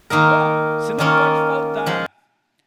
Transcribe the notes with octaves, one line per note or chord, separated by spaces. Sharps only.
D#3 A#3 D#4 A#4
D#3 A#3 C#4 F4
F3 G#3